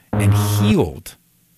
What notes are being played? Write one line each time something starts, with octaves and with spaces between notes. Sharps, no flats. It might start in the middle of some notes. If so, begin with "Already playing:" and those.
G#2